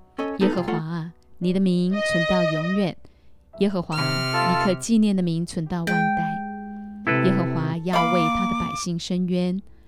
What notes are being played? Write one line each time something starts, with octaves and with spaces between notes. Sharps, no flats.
C#4 A4 C#5 D#5
B3 D#4 A4 B4
C2 F2 F4
A3 F4 A4 F#5
D#5
C3 F6
F4 A4 A5
G#3 G5
C3 E4 A4 B4
A#3 F5 B5 D6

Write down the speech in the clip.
耶和华啊，你的名存到永远；耶和华，你可纪念的名存到万代。耶和华要为他的百姓伸冤，